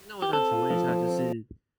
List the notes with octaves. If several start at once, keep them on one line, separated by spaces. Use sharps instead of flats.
G4
C4 A4
F4
F3
F3
C4